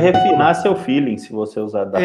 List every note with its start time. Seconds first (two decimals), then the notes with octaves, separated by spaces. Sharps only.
0.14 F#5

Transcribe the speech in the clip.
vai refinar seu feeling se você usar dados.